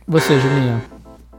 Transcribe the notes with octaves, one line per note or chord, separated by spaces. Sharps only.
F#2 C3